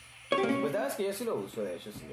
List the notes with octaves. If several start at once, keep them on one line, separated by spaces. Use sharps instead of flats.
C#5
G4
A#3
C#4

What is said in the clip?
Pues, pues sabes que yo sí lo uso, de hecho, sí.